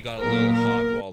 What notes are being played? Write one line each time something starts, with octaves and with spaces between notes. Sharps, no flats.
A#2 F#3 B3 A#4
A#4